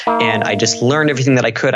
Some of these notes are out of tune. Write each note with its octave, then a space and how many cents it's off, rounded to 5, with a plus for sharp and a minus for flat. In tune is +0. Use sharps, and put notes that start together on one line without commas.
A#3 -25 D#4 +45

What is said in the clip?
and I just learned everything that I could.